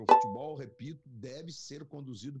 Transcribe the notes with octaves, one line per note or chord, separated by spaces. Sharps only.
B4 A5